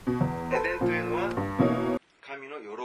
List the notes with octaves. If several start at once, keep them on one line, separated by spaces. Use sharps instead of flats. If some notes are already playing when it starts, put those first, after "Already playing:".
B2
E2
A4 B4 C5
A#2 F3
G2
B2 E3 A#3 C#4 D#4